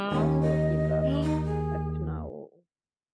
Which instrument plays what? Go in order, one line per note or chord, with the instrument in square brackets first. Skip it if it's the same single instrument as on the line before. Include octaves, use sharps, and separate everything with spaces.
[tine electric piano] D#2 [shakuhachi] C#4
[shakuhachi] D#5
D#4
G#4